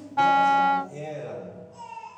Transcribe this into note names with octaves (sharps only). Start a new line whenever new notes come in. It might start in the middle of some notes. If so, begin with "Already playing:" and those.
C#4